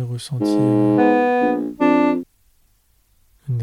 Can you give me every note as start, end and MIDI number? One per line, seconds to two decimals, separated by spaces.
0.40 1.26 44
0.98 1.58 59
1.41 1.68 34
1.80 2.18 41
1.80 2.11 62